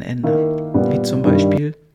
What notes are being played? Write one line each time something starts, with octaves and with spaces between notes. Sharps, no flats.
D#3 A#3 E4
A#2 G3 B3
G2 D#3 G3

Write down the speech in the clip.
ändern, wie zum Beispiel